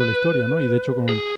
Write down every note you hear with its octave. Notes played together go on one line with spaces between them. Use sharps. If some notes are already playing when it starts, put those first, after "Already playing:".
Already playing: B4
G#4